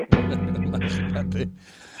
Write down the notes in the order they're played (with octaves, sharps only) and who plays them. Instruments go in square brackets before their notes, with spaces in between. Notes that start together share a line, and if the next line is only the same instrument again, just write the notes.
[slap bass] G1 F#2 F3 B3